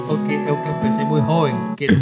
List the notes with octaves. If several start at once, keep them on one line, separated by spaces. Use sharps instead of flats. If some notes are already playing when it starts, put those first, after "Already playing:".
Already playing: C#3 B3 F#4
G#3
D4
E3
E3
A3
A3
C#3
C#3
F#3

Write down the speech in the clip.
o, que, o que empecé muy joven. Quiero